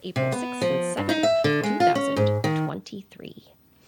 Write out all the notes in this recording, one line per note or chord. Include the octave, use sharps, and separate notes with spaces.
C3
B3
F3
G2
D#4
E5
D3
G#3
F4
C#4
G#2
D#3